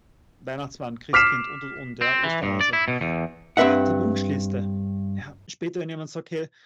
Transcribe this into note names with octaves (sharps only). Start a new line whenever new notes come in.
D6 F6 B6 C7 E7
C4
E3
G2
D5
E4
B2
E2
G2 C4 B4 E5 F#5